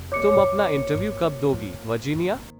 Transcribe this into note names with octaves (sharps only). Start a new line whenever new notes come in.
C#5 D6 C#7